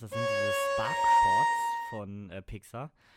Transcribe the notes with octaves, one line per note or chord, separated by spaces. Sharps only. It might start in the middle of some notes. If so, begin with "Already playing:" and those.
C#5
A#5